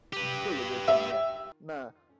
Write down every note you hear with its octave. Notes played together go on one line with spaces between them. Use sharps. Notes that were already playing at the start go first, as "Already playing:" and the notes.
G4 B4
E5